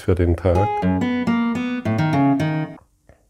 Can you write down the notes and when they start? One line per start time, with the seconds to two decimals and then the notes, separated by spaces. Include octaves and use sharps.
0.55 G#4
0.82 F#2
1.01 B3
1.27 A#3
1.55 B3
1.85 A2
1.98 D#3
2.13 C#3
2.40 D#3